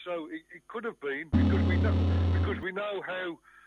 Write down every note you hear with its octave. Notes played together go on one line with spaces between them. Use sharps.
F2 G#3 B3 C#4